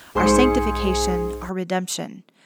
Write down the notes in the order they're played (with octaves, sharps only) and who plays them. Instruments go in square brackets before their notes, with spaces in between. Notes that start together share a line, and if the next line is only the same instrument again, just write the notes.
[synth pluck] B1 C#7 [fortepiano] G#2 C5 C6 [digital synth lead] G#4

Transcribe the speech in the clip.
our sanctification, our redemption,